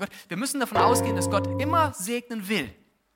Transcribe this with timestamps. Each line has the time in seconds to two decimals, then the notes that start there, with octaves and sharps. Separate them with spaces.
0.75 G2 F3 F#3 C#4 A#4 C5 F5 B5